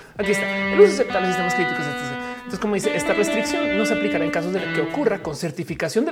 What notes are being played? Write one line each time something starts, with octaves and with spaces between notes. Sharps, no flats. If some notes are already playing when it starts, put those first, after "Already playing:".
G3
B3
D4
E4
D4
D4
E3